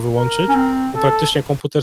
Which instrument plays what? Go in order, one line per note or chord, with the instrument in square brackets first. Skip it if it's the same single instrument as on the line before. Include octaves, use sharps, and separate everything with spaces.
[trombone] A#4
[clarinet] C#4
C4
[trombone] A4